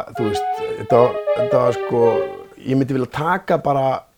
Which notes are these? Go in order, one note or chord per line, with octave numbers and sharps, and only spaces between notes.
G#4 F5
F#5
A4
G#4 F5
D#5
D#5
G#4 D5
D#5
D5
G4 D5
D5
G4 C#5